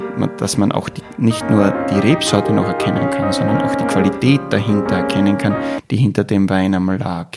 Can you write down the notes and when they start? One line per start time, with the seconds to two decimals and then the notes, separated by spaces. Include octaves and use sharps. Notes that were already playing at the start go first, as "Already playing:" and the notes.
Already playing: G3 A#3
1.30 D#4
1.41 A#3 C#4
1.58 C4 D#4
1.75 C#4 F4
1.93 D#4 G4
2.09 D#4 G4
2.27 F4 G#4
2.44 G4 A#4
2.61 F4 G#4
2.78 D#4 G4
2.96 C#4 F4
3.22 C4 D#4
3.38 C4
3.48 A#3 C#4
3.81 A#3
3.91 G#3
3.99 G3
4.25 F3
4.51 G3
4.68 G#3 C4
4.85 A#3 C#4
5.50 D#4
5.55 C#4 F4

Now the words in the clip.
dass man auch die, nicht nur die Rebsorte noch erkennen kann, sondern auch die Qualität dahinter erkennen kann, die hinter dem Wein einmal lag.